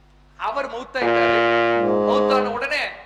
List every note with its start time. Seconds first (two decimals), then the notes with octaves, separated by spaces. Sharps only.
1.02 A#2
1.77 G#2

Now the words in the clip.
அவர் மௌத்தாயிட்டாரு மௌத்தான உடனே